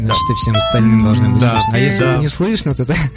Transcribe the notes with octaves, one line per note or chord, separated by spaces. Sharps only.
C6
E5
A3
B2
A5
G3
F4